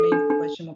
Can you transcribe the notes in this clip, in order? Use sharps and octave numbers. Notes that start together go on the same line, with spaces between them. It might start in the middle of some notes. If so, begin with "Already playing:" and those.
Already playing: A4
D4
D4